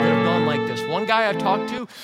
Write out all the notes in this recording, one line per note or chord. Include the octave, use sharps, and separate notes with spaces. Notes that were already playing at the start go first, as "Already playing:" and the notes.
Already playing: A#2 F#3 A#3 C#4 A4
E3 A3 C4 A4